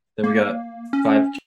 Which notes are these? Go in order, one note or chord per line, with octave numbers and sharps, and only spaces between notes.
A#3
C#4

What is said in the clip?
Then we got five,